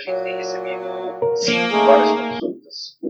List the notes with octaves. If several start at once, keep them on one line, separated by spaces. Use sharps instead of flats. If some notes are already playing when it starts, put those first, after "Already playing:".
A#2 F#3
A#4
F3 A#3
C#3 A3 D#4 G#4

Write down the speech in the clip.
gente tem recebido, sim, várias consultas.